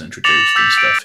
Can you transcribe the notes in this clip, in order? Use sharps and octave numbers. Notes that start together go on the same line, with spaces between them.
D6 A6 A#6 C#7 F7 F#7
D6 E6 G6 A6 B6 F7
E6 G6 D7